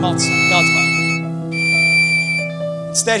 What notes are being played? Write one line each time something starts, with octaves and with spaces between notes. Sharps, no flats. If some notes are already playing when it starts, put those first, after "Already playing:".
E6 C#7
D7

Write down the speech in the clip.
God's mouth. Instead,